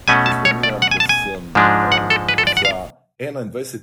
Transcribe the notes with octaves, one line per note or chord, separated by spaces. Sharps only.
B2 A3 C#4 G#5
A5
C#5
D5
F#5
G#5
A5
G#5
G#2 F3 G#3 D4
F#5
A4
B4
A4
D5
F#5
F5